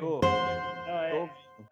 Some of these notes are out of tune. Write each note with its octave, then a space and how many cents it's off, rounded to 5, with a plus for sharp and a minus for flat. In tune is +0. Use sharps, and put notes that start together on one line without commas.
C5 +0 F#5 -30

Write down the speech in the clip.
Não, Tô é, ouvindo.